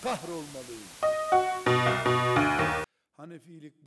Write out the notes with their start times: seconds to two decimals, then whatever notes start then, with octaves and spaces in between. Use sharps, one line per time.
1.03 D#5
1.32 F#4
1.66 B2
1.86 C2
2.06 B2
2.36 D2
2.59 D#2